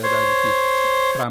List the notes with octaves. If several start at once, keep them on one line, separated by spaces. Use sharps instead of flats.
C5 C#5